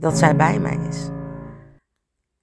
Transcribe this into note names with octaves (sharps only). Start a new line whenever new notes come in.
A1 C#3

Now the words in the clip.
dat zij bij mij is.